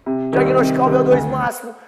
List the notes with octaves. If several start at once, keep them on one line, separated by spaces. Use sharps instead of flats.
C3
D#3 G3 C4
C3
D#3 G3 C4
D2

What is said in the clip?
diagnosticar o VO2 máximo?